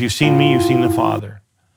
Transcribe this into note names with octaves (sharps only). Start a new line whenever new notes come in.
A2 F4